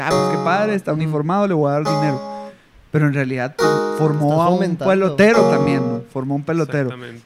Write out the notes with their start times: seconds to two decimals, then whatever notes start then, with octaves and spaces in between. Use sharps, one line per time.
0.11 C#3 F#3 D#4 G#4 C#5
1.85 G#3 C#4 G#4
3.59 G#3 D#4 F#4 A#4
5.34 C#3 F#3 A#3 C#4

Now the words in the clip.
ah, pues qué padre, está uniformado, le voy a dar dinero. Pero en realidad, pues formó Estás a un pelotero también. ¿no? Formó un pelotero. Exactamente.